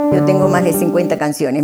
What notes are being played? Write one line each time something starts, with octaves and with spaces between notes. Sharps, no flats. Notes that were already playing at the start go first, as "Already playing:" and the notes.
Already playing: D4
D3
G3
G3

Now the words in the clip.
Yo tengo más de 50 canciones.